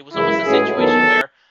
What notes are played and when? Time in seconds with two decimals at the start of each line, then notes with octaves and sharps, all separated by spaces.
0.14 F#2 C#3 E3 G#3 E4
0.45 A2 G#3 C#4 F#4 G#4 B4
0.77 E2 D#3 F#3 B3 A4